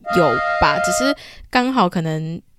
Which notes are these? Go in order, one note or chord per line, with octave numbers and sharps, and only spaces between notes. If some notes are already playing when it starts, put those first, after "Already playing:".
D#5 F5